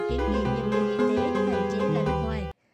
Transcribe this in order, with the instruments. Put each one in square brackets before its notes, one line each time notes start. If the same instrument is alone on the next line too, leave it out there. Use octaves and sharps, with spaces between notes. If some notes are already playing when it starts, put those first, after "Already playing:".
Already playing: [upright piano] F4 G#4
[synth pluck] C2
[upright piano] G4 B4
[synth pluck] G#3
[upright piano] C5
[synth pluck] C3 [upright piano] G4 B4
[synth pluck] G#3
[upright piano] G#4 C5
[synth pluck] G#3
[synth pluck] B3 [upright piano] G#4 C5
[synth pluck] F2 [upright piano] G4 B4
[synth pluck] G3 [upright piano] G#4 C5
[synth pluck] F2 [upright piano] G4 B4
[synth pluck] G3
[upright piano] G#4 C5
[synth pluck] D#3
[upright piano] C5
[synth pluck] D2 [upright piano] G4 B4
[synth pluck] D2